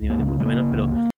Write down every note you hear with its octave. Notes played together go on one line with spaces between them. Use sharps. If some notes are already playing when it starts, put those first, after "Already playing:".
Already playing: C#2
A#3
C#3
C#4
G#3
C#3 A#3
C#2